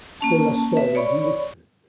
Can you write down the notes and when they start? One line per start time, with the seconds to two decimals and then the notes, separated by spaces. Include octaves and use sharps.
0.21 A#3 C#4 A5
0.77 B4 E5
0.95 C#5 D5 B5 C#6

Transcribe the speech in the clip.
collassologi,